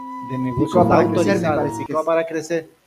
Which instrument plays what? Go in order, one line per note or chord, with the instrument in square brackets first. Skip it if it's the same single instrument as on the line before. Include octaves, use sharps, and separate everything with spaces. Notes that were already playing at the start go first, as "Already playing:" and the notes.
Already playing: [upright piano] C4 [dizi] B5
[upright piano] A2 F#3 A#3
[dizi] A#5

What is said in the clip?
de negocios para crecer, me parece que para crecer,